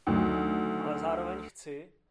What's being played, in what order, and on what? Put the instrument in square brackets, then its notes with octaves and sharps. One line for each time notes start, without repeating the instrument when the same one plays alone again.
[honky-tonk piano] D2 [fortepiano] D#3 F#3